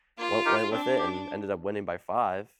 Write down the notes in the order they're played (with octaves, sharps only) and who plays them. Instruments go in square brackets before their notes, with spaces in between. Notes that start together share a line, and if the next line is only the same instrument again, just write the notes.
[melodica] A#3 [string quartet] F4
[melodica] D#4 G4 A#4
[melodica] C4 [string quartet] D4
[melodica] G4